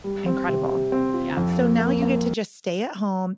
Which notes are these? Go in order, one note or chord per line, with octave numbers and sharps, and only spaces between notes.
G3
C4
C3
C3
C4
F4
F2
A#3
A#3
A#3